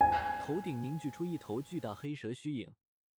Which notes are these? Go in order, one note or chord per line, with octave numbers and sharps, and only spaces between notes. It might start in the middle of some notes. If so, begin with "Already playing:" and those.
G#5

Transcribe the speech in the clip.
头顶凝聚出一头巨大黑蛇虚影。